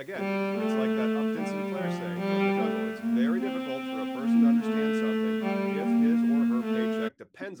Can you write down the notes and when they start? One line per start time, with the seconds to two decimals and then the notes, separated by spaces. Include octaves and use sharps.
0.17 G3
0.58 A3
1.39 G3
1.80 F3
2.19 G3
2.60 A3
3.00 A#3
3.41 C4
4.21 A#3
4.62 A3
5.43 G3
5.83 A#3
6.64 A3